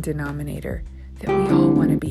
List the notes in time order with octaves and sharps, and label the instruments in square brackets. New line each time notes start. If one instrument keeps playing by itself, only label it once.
[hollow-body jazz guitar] C#2 G4
[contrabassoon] C2 [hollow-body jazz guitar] D3
[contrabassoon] F1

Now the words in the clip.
denominator that we all want to be